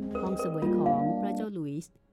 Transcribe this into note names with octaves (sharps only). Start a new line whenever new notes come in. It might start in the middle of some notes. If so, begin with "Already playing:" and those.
Already playing: G#3 C4
A#4
A#4
G3 A#3 F4
A#3 D4 F5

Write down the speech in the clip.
ห้องเสวยของพระเจ้าหลุยส์